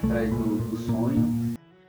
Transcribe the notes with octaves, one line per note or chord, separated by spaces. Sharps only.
C2 A3
A#2
A#2
A#2 A#3
A#2